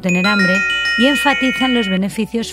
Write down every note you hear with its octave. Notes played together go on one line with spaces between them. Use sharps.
D#7
F6
A#6
D#7
F#7
A#6
F#7
D#7
C#7
C#7
F#7
F#7